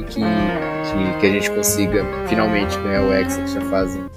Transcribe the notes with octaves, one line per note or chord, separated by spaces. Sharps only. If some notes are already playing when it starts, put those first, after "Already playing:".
F3
D#3
G#3
G3
F3
G3
C4
C#4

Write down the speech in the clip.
e que, que, que a gente consiga finalmente ganhar o Hexa, que já fazem